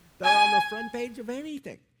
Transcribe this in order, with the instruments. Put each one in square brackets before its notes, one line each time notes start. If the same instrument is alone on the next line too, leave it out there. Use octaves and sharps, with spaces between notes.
[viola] G#5